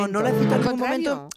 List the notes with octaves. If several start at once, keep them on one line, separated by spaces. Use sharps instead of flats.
C#3 E3 G#3 A4